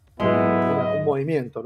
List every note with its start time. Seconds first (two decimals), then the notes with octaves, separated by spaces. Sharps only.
0.20 G#2 F#3 G#3 B3 E4
0.76 D#5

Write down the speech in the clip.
un movimiento.